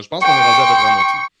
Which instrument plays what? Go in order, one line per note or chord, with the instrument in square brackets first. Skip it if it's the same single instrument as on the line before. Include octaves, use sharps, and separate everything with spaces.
[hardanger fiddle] G5 [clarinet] C#6